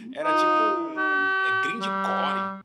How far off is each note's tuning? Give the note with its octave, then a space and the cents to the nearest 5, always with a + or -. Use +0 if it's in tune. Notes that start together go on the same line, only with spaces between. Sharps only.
D#4 -5
G4 -45
G3 -20